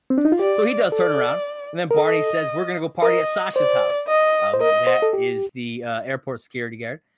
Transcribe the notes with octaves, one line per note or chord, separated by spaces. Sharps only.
C4
D4
D#4
F4
G4 D5
A4 D5
A#4
A4 D#5
A#4 D#5
C5 D5
D#5
C5
A#4 D#5
C5
A4
G4